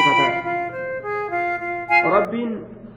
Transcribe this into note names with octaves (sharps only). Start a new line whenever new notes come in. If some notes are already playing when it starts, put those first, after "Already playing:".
Already playing: G5 B5
F4
F4
C5
G#4
F4
F4
F4 F5 G#5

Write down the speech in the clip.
كتات ربين